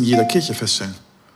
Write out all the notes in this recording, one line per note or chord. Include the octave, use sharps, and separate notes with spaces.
F5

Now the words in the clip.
in jeder Kirche feststellen,